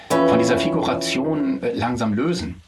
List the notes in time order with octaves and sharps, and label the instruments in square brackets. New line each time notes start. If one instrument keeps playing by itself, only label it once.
[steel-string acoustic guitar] F2 E3 C#4 B4 E5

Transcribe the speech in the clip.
von dieser Figuration äh, langsam lösen.